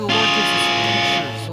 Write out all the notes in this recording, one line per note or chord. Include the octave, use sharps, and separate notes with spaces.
F4 G#4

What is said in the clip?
the Lord gives us pictures? The